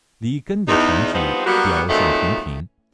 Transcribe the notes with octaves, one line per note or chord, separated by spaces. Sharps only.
E2 D#4
F3 G3 B3 C4 D#4
F#3 G3 A#3 B3 F#4
A#2 F3 F#3 A3 C4 D#4